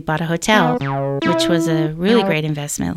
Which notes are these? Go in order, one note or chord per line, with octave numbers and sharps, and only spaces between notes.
B3
C#3
E4
G3